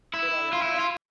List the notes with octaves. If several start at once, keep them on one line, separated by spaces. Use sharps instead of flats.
E4
F4
E4
F4